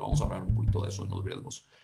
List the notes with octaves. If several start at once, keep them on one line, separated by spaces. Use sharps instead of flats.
D3
C3
A2
G2